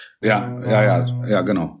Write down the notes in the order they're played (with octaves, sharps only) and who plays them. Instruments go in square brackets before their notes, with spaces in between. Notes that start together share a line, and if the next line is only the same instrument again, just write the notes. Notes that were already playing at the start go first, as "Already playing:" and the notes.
[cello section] B2
B2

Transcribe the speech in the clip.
Ja, ja, ja, ja, genau.